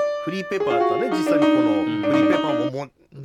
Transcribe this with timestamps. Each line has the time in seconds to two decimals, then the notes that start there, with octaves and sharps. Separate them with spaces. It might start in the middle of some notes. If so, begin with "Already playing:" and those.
Already playing: D5
0.60 G#4
0.70 F4
0.80 F#4
1.12 D#4
1.26 D4
1.42 D#4
2.03 D4
2.13 D#4
2.22 D4
2.33 D#4
2.48 D4